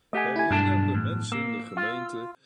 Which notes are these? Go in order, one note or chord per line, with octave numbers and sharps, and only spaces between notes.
A3 G4 D#5 F#5 G#5
E4 G#5
B1 G2 D4 A5
E2 A2
A#3 E6
F4